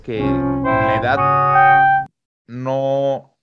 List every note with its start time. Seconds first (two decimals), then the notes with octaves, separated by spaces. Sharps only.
0.15 C2 F3 C#4
0.64 A#1 G#2 E4 C5 G5
1.15 C#3 C#4 F#4 D#6
1.54 G5